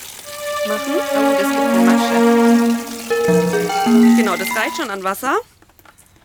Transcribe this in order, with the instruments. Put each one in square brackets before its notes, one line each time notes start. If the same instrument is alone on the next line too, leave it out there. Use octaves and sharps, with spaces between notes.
[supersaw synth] D5
C#4
A#3
[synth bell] A#4
F3
G#4
G5
A#3
B6
C7
B5